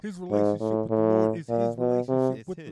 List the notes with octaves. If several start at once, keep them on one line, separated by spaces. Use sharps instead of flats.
G#2
A2
A2
A#2
B2
C3